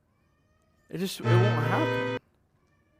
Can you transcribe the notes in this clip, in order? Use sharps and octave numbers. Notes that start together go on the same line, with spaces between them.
A#2 D#4 A4
C3 D#4 B4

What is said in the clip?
It just it won't happen.